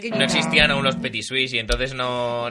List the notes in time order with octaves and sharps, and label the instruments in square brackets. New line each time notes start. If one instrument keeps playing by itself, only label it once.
[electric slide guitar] E2 F#3 A#3 E5